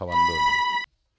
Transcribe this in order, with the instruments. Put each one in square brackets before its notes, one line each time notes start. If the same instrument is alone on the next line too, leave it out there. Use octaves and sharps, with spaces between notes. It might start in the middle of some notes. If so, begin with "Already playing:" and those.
[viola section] B5